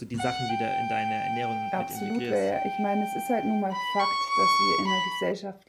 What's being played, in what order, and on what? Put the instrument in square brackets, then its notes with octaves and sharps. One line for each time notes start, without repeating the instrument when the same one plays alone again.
[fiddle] F#5
G5
F#5
G5
B5
C#6
C#6
B5